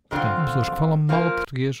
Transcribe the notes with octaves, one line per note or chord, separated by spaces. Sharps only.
F2 D3 F3 C4 F4
F3 A#3 F4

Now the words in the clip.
Portanto, hum. pessoas que falam mal o português